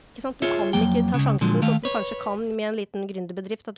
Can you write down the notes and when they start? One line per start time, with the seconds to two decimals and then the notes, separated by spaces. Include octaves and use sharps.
0.42 F4 G#4 C#5 E5
0.73 F2 F#3 A#3 G5
1.14 C#2 C#3
1.41 A#2 D3 F3 F#3 G#3
1.62 D#3 A3 F5
1.84 B4 C#5